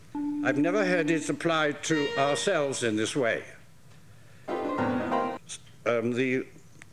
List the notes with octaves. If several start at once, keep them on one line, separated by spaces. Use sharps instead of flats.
D4
A#4
C4 D#4 F4 G4 A4 B4
D4 C5
E2 A2 B3 C4 A#5 F6
B3 D#4 E4
A#4 C5 F5 G5 A#5 B5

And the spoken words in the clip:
I've never heard it applied to ourselves in this way. Um, the